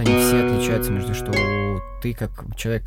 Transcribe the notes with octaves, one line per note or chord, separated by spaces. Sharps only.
B2 A#4 D#5
C#5 C6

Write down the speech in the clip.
они все отличаются между, что ты как человек,